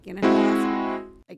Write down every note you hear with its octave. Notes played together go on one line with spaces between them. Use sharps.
G#3 C4 E4 F#4